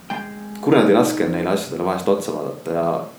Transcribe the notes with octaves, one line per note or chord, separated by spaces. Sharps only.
G#3 G5
D#4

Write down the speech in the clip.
kuradi raske on neile asjadele vahest otsa vaadata ja,